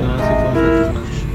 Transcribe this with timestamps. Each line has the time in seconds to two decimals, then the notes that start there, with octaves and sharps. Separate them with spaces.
0.18 G#2 C3 D#5
0.54 E4 A#4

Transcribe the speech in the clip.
No, sí fue un fantasma.